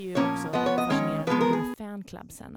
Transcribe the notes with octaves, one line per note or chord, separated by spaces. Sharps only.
A#2 F3 A#3 C#4 C#5
F3 B3 D#5
C#5
D#5
D#3 G#3 C#4 C#5
F3 G#3 B3 B4
A#4
G#4